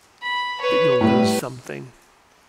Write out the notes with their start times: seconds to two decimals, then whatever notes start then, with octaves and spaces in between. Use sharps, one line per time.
0.22 B5
0.61 B4 C#5
1.01 A2 G3 B4